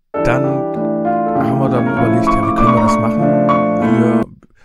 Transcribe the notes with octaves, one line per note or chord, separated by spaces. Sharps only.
E3 G3 D4 A4
G4
E3 A3 D4
F4
A4
C#3 E3 A3 G4
G4
C#5
A#4
C#3 F3 A3 E4 C#5
C#6
D6
A#2 A3 D4 D6
C#6
A#5
C#6
F3 A3 D4
C#6
A#2 A3 E4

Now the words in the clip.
Dann haben wir dann überlegt, ja, wie können wir das machen? Wir,